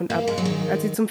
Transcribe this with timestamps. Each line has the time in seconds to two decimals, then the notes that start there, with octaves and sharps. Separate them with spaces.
0.10 A#3
0.27 G#3
0.38 F#3
0.45 D#3